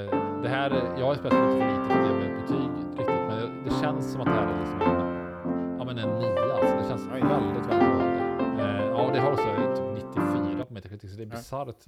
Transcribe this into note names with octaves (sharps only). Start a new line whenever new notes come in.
C5
G2 D3 A3 D4 A4
F2 F3 C4
C2 C3 G3 C5
G4
C2 C3 F3 A3 C4 G4
F2 D3 F3 D4
C5
C3 F3 C4 A4
C2 C3 G3 D4
D2 D3 F3
A4
F2 F3 C4 C5
F2 F3 A3 C4
C3 F3 C4 C5
C5
D5
C5
C5
G2 G3 C4 A4
D2 D3 G3
F4
F2 C3 A3 C4 G4
F4
G4
C2 C3 A3 C4 C5
D5
C5
A2 A3 D4 A4
F4
G4
A4
C3 G3 C4 C5
G2 F3 D4